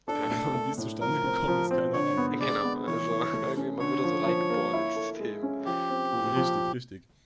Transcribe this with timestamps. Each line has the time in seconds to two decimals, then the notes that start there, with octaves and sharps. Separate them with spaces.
0.08 D4 A4
0.31 A3
0.55 A3
0.78 A2
1.01 F3 A#4
1.24 C4
1.48 F3
1.71 C4
1.93 D3 C#5
2.17 B3
2.40 G#3 D5
2.64 B3
2.87 E3 C#5
3.11 E3
3.33 A3
3.57 C#4
3.79 D3 C#5
4.03 F3
4.26 F3
4.50 A#3
4.73 E4
4.96 A4
5.19 G#3
5.43 C#4
5.66 F3 G4
5.90 C4
6.12 A#2
6.36 F3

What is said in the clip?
Und wie es zustande gekommen ist, keine Ahnung. Ne? Genau, also irgendwie man wird da so reingeboren ins System. Und richtig, richtig.